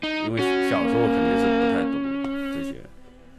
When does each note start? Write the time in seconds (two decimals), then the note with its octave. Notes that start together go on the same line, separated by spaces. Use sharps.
0.03 D#4
0.39 C#4 F#4
0.77 A#3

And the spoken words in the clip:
因为小时候肯定是不太懂这些